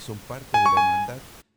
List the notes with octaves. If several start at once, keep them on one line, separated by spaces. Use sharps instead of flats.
G#5
C#6
G#5